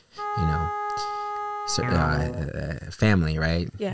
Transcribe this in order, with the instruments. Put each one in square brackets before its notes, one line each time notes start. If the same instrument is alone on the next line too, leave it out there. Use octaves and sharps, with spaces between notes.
[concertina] G#4
[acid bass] B2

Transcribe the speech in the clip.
you know uh, uh, family right Yeah.